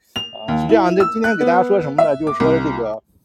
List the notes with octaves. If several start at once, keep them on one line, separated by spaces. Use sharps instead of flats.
F7
D#2
E4
E6
F#6
B3
E5
D6
C2